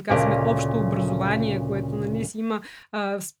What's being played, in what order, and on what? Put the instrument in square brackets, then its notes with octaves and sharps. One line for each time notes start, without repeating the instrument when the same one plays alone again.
[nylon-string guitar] D2 A#2 C#3 D#5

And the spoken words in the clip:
казваме общо образование, което нали, си има а,